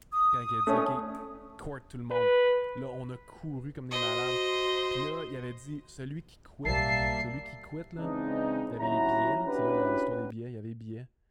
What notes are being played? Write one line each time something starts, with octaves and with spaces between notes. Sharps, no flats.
D#6
A3 C#4 D4
B4
F#4 C5 D#5
B1 A2 G3 A#3 E5 A5 C7
C#3 E3 G#3 C4 D4 D#4
D#2 F#3 C#4 E4 F#4 A#5
C#4 D4 E4 F#4 G4 B4